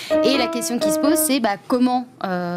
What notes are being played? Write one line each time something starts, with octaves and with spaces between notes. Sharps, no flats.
D#4
E4
D#4
D#4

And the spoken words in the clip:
Et la question qui se pose, c'est bah, comment